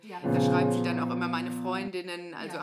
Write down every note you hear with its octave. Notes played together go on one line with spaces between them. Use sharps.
A#2 C#3 F3 B3